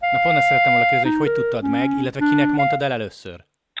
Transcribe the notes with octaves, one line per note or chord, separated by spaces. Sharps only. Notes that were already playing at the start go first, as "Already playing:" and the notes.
F5
D#4
A#4
C#4
D4
F5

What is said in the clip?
Na pont ezt szerettem volna kérdezni, hogy hogy tudtad meg, illetve kinek mondtad el először?